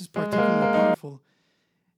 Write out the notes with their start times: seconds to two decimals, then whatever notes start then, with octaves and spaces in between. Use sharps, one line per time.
0.16 G#3
0.33 G#3
0.38 A#3
0.62 A#3
0.74 D#4